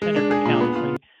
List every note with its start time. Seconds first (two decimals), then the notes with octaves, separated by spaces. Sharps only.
0.02 G#3
0.16 D4
0.31 G#4
0.45 A#2
0.61 B3
0.75 F4